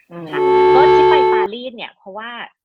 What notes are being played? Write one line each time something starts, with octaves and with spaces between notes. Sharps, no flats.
F#4 A4